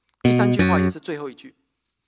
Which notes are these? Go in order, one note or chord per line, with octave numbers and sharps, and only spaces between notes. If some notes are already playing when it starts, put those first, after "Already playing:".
B2
F#2